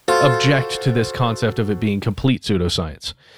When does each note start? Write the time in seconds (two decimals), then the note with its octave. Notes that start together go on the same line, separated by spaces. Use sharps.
0.08 F4 F#4 A4 C5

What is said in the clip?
object to this concept of it being complete pseudoscience.